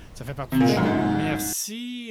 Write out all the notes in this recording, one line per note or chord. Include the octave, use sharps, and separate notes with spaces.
C3
A#2
G#3
F#2
G#2